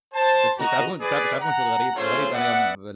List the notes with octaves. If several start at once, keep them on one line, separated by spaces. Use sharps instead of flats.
C5 A5
F#4 D#5 A#5
G#4 B4 D5
F#5 A#5
A3 C#4 F4 G#4 C5 C#5
B3 D5 E5 F#5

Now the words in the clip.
بس شيء- تعرفون تعرف- تعرفون شو الغريب؟ الغريب أنا يوم